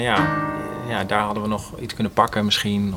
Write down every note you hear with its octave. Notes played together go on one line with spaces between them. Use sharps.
G#2 D#3 D4 D#4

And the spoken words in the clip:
Ja, ja daar hadden we nog iets kunnen pakken misschien?